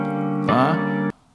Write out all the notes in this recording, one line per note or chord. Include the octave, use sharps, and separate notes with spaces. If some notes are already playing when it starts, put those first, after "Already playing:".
Already playing: D3 G3 A#3 C#4
D3 G3 A#3 C#4 D5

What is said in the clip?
tá?